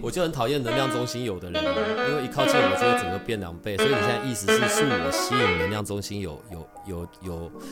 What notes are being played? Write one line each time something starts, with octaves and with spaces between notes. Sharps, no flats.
E4
D#4
D#4
C#4
A3
G#3
A3
B3
D#4
C#4
B3
C#4
B3
A3
G#3
A3
G#3
A3
B3
C#4
E4
F#4
G#4
B4
A4
B4